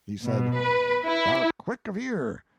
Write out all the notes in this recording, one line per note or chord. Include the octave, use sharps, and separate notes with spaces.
B2
B4
E4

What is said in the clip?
He said, Thou'rt quick of ear,